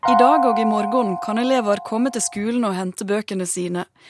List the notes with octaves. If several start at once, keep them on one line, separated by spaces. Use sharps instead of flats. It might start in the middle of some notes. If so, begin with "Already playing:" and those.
F5 F#5 G#5 A#5 C6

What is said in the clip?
I dag og i morgen kan elever komme til skolen og hente bøkene sine.